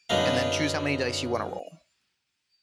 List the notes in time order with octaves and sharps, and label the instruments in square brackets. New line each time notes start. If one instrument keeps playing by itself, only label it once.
[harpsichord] F#2 D3 B3 D#4 F5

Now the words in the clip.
and then choose how many dice you want to roll.